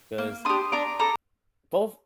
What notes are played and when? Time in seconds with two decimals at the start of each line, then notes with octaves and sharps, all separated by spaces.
0.18 A#3
0.45 D4 G4 C6 D#6
0.72 D4 A#5 D6
0.99 A4 A#5 D6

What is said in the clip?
because both,